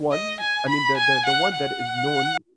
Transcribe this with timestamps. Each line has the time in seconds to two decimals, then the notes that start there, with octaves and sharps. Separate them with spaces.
0.12 D#5
0.40 G#5
0.69 B5
0.98 G#5
1.26 F#5
1.54 F#5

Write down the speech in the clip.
one, I mean, the the, the one that is known